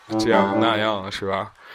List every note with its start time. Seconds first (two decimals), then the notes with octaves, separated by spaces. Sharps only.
0.10 A2
0.31 G3 D4
0.52 A2